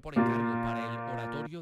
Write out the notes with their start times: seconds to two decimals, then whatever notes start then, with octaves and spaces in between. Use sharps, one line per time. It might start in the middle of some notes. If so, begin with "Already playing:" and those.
0.16 A#2 A#3 F4